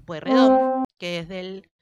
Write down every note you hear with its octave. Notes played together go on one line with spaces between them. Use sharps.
C4